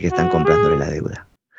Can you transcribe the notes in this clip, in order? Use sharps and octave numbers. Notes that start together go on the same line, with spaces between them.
F#4
G#4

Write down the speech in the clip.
que están comprándole la deuda.